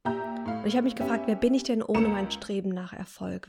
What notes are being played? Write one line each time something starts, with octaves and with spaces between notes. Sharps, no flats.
A#2 G4 E5 A#5 G6
A2 F5
B3 C#4 G4 E5
C#2 A#3 A#5 C#7 E7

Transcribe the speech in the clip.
Und ich habe mich gefragt, wer bin ich denn ohne mein Streben nach Erfolg?